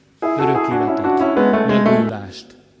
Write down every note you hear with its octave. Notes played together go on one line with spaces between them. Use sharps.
E4 G#4
F#4 A4
E4 G#4
D4 F#4
C#4 E4
D4 F#4
C#4 E4
G#3 B3
A3
G#3
A3